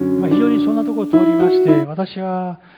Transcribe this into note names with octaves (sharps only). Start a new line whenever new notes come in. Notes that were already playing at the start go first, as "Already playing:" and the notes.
Already playing: F#2 D3 F#3 C#4
D4
E4
F#4
E4